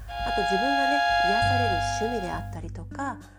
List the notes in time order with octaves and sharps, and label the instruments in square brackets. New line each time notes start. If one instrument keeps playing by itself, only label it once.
[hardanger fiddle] F5 G#5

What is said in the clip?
あと自分がね癒される趣味であったりとか